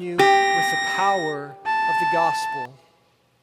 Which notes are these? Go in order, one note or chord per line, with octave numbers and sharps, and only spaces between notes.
G4 A#6
A5